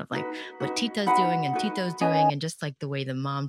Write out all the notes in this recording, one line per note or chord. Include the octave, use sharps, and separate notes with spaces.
D#4 F#4 B4
D#4 F#4 B4
D#4 F#4 B4 F#5 B5
D#4 F#4 B4
C#4 B4 D#5 G#5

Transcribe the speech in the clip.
of like what Tita's doing and Tito's doing, and just like the way the mom